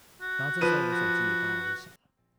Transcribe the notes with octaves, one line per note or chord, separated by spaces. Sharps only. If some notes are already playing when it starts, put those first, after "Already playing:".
F#4
F3 B4 D#7
F#4